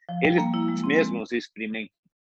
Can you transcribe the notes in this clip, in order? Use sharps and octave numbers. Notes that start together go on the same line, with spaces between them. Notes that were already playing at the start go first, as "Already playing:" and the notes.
F3
G3
A#3
E4
G#3
C4
G#3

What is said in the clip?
Eles mesmos experimentem.